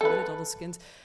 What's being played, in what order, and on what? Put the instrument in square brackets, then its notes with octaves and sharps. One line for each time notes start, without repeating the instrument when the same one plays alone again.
[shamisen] A4 B4